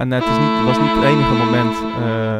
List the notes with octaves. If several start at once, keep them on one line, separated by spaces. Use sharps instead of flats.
A3 E4